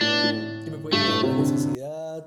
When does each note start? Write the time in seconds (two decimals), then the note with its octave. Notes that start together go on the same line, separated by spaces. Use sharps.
0.01 A2 D4
0.24 A2
0.92 G2 A3
1.08 A2
1.23 C3
1.39 D3